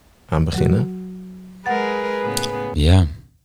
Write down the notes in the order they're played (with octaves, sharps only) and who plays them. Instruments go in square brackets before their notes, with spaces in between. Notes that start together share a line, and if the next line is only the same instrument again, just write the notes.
[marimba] F#3 F#4
[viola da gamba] G#3 A#4 [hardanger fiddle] G#4 B4 [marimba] F#5 A6
[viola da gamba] A2 C#3 B3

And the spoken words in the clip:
aan beginnen? Ja.